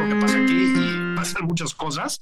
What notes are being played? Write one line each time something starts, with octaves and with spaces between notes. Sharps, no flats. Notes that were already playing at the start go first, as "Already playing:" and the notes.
Already playing: G#3
C4
F3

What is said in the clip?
lo que pasa aquí y pasan muchas cosas.